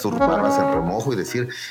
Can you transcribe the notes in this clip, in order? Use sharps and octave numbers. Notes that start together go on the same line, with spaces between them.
A#3
C#4
E3
G#3
C#4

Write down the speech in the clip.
tus barbas en remojo y decir,